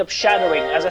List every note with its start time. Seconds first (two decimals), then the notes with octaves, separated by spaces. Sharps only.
0.20 G4 A#4 C#5 D#5 F5